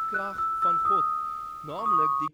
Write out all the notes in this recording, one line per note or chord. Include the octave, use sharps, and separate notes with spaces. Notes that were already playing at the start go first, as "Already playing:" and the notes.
Already playing: E6
F#6
E6
E6
D#6
C#6
D#6
C#6